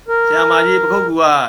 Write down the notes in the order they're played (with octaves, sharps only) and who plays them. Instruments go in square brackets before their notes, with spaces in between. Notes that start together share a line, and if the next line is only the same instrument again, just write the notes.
[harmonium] A#4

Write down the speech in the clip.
ဆရာမကြီးပခုတ်ကူက